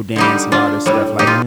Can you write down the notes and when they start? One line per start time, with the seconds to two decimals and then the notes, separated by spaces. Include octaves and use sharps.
0.16 D3 G3 D#4 G4
0.52 D4 F4
0.86 A2 G3
1.19 D#4 G4
1.27 F4